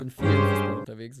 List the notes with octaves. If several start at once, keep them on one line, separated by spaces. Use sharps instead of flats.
G2 G#3 C#4 G4 C5